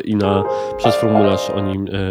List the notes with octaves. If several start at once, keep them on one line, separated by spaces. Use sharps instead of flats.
G#4
A#4
G#4 C5
D5 F5
F5
C5 D#5